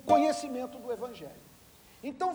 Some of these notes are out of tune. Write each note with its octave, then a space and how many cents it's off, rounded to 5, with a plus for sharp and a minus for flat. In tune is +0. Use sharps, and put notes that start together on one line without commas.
D5 +5 F5 +0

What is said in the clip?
conhecimento do Evangelho. Então